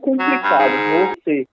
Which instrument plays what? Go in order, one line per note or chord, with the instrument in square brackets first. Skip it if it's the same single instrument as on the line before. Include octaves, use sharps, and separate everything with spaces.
[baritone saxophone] F#3
G2
G#2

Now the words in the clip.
complicado você